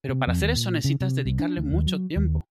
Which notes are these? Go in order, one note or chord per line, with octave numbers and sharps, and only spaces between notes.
C3
F2
D#2
A#2
C#3
C3
C2
D4
D2
D#2
F#3
D#2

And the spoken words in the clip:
Pero para hacer eso necesitas dedicarle mucho tiempo.